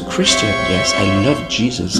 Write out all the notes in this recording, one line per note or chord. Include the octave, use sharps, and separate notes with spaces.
C#5 E5 C6 C#6 G6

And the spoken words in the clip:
Christian, yes. I loved Jesus.